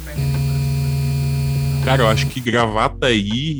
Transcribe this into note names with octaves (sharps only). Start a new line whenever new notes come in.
D#2 C#3